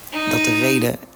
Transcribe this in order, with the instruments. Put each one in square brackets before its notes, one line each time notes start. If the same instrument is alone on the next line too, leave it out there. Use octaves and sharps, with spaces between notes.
[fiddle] D#4